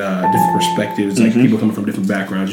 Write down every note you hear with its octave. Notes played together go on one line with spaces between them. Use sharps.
A5
F3 G#5
A5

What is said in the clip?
uh, different perspectives, like mm-hmm. people coming from different backgrounds.